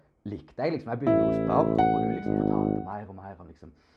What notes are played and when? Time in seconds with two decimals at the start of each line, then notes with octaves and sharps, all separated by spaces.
1.07 A1 E4
1.78 F#5
2.25 G#1